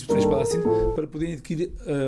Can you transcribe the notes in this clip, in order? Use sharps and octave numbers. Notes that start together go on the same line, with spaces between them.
G2 D#3 G3 A#3 A#4
A4
A#4
G#4
A2 F3 A3 A4